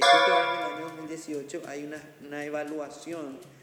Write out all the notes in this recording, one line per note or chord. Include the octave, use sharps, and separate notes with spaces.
B4 C#5 F5 C#6 D6 A6